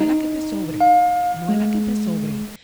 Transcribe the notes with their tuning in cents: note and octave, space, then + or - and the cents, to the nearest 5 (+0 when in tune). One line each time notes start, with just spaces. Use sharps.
D#4 -5
F5 +30
G#3 +30